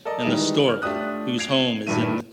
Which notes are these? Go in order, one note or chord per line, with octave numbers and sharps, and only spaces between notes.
A4 A#4 D5 D#5
D#3 E3 G3 G#3 D#4 G#4
F6
A3 D4 F4 G4 D#6 F#6
G#6 C7 D7 F7
G2 A#2 D#3 E3 A3 D#7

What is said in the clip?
and the stork whose home is in